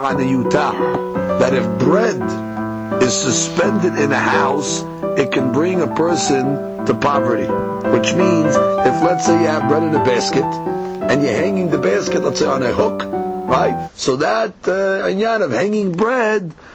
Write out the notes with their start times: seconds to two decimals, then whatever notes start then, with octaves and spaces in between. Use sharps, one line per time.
0.09 F#2 B4
0.45 F#3 B4
0.79 F#3 B4
1.15 F#2 C5
1.29 D5
1.43 C5
1.50 F#2
1.85 F#3
2.21 A2
2.56 A2
2.91 G3 D5
3.26 E3
3.62 A2
3.97 A2
4.32 G3 B4
4.67 E3
5.02 G3 D5
5.37 A2 E5
5.73 A2 D5
5.91 A5
6.08 G3 G5
6.26 F#5
6.43 G3 E5
6.78 A2
7.13 A2 C5
7.49 G3 B4
7.84 A2 C5
8.19 A2 D5
8.44 C5
8.54 G3 D5
8.78 G5
8.90 E3
9.02 F#5
9.25 A2 G5
9.61 A2 G5
9.95 G3 A5
10.19 G5
10.30 E3
10.43 A5
10.66 F#3 G5
11.01 G2 E5
11.36 G2 E5
11.72 F#3 D5
12.07 F#3 C5
12.42 G2 B4
12.53 C5
12.64 B4
12.77 G2 D5
13.13 F#3 F#5
13.48 E2 A5
13.65 G5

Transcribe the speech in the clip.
That if bread is suspended in a house, it can bring a person to poverty. Which means, if let's say you have bread in a basket, and you're hanging the basket, let's say on a hook, right? So that uh, of hanging bread,